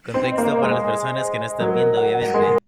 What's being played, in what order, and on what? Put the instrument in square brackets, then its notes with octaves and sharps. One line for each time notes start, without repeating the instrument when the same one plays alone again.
[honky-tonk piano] C4 [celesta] D#5
[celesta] D#5
[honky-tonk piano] A#3
[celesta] D#5
[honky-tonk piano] G#3
[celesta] C5
C5
D#5
C5
D#5
[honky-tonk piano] F#3 [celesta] A#4
[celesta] A#4
F#5
F#5
[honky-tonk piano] G#3 [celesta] A#4